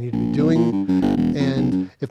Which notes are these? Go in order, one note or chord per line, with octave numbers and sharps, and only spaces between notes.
A#1
B1
A#2
G2
F#2
G1
E1
F2
B1
F#2